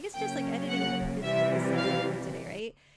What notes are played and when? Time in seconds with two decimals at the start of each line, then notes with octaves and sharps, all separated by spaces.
0.14 C#3 F#3 A#3 C#4 G5
0.69 F#5
1.23 C3 E3 G3 E5
1.77 F5